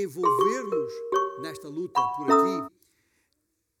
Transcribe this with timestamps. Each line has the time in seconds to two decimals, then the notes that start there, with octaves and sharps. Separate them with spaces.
0.23 G#4 C6
0.39 G4 C#6
0.72 A#4
1.12 G4 C#5 C#6
1.95 F#5 B5 C#6
2.28 C#4 A4 E5 A#5 D#6 E6